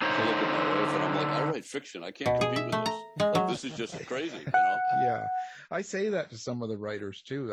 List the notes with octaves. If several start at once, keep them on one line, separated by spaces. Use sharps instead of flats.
D3 D#4 C5 C#5
B2
G#4
E5
A3
A#5
G#3
F#3
F#5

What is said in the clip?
I look at my wife and I'm like, I write fiction. I can't compete with this. Like this is just crazy. You know. yeah, I say that to some of the writers too.